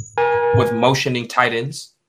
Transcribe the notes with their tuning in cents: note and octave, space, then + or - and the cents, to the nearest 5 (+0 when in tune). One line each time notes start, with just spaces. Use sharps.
A#4 +35 G#5 -15